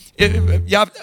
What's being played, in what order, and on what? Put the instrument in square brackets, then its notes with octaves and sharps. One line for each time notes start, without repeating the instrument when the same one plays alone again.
[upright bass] F2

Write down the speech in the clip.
äh, äh, ja,